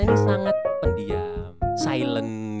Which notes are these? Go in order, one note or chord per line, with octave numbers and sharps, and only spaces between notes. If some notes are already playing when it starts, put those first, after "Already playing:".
F#2
G#2 A#4
C5
D#5
C#5
F2 A#4
F2 G#4
F#2
G#2 F4
D#4
C#4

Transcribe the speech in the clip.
ini sangat pendiam, silent